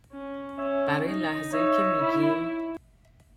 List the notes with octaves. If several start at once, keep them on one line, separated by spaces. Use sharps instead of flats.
C#4
C#4 C#5 E5
D#4
D#4 C#5 E5
E4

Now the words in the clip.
برای لحظه ای که میگیم